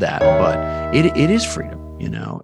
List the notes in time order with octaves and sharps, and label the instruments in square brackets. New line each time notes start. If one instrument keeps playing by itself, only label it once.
[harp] D#2 G5 C7 [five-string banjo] D#3 C#5 [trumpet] E5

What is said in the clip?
that. But it it is freedom, you know,